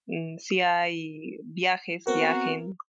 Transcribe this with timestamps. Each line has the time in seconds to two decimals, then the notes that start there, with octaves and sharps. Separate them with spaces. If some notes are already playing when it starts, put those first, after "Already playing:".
2.07 B3 C4 F#4 A#4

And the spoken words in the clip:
Mm, si hay viajes, viajen